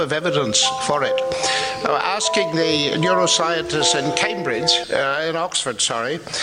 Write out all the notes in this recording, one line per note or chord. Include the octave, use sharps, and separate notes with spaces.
C5
G5 C6
C5
G5 C6
A4
E5 B5
A4
E5 B5
F4
B4 F5 A5
F4
B4 F5 A5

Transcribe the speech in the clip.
of evidence for it. Uh, asking the neuroscientists in Cambridge, uh, in Oxford, sorry,